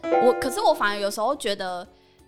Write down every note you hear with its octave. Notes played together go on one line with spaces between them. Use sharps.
E4
F4 B4 D5 G5